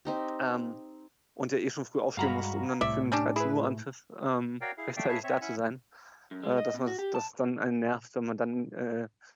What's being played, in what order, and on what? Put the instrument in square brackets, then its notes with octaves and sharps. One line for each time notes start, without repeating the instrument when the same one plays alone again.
[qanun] C4 D#4 G4
[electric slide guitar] G2 G#3 F#4 [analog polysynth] F5 A#5 B5
[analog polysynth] C2 [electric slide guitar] A2 [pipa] D5 E5
[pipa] G3 C#4 D4
[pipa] E4 [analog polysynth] G#4 B4
[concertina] F#4 A#4 C#5 D5 F5 G5
E4 G#4 F5
A3 D5 E5 F5 G5
G#4 B4 C#5 E5 F5 A5
C4 C#5 E5
C#4 E4 E5 F#5 G#5
[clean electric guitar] F#2
G#3
D#5
B2
F#4
G4
A5